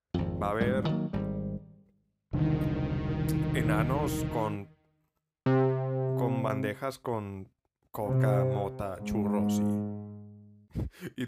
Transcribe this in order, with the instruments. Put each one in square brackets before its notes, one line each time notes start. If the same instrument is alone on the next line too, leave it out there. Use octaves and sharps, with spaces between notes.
[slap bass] G#1 F2
D#1 G#2 G3
D#3 F#3 A#3
G#1 G3
[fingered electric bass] E1 C2 D3 [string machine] D#3
[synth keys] C3
[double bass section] C3
G#2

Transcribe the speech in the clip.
Va a haber enanos con con bandejas con coca, mota, churros y y